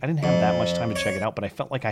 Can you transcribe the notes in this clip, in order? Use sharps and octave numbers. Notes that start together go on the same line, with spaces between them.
F2
C#5